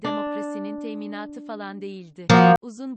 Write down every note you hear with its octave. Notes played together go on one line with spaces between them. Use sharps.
D4
F3 A#3 F#4